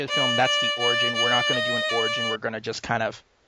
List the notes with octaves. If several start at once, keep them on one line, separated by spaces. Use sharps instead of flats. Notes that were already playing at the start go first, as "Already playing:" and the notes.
D5
D5
D5
D5
D#5
D5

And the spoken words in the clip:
other film, that's the origin. We're not going to do an origin. We're going to just kind of,